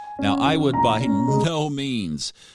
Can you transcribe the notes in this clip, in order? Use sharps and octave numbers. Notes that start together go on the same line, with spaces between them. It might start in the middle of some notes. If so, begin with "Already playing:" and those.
Already playing: G#5
C#4
E3
A#2 A#5
C#4
G#3